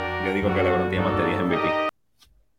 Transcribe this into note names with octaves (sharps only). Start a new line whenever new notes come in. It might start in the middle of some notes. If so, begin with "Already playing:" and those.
Already playing: F2 D4 F#4 A#4 D5 G5
F#2 G3 A#3 D4 F#4 A4
G2 A#3 D#4 F#4 A4 D5
D#4 G4 A#4 D#5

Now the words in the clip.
digo que LeBron tiene más de 10 MVP.